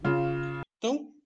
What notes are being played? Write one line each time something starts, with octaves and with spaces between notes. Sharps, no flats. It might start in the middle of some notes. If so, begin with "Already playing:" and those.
C#3 F4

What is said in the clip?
Né? Então,